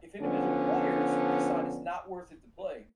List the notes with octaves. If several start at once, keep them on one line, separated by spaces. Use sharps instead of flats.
D3 F3 B3 C#4 D4